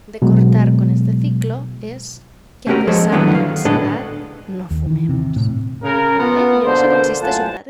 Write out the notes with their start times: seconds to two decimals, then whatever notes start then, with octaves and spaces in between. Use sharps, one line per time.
0.22 B2 F#3 G#3
2.67 A3 A#3 C#4 F#4 G4 A#4
2.87 F3 G#3 A4 C5 C#5
3.12 D3 D#3 F#3 A3 B3 E4
3.35 F5
3.65 A2 D3 G#3 B3 D4 A4
4.71 D#2
4.86 D#3 E3
5.09 C3
5.36 A2
5.84 C#3 A#4
6.19 B3 F4
6.65 B2 D3 A#3 C5
7.22 F#2 A2 F4 F#5 G#5 A5